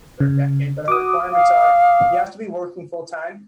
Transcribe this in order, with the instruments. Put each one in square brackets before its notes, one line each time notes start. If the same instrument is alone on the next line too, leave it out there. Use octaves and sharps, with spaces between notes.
[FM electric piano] C#3
[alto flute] F#4 [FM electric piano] D6 D#6
[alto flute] F5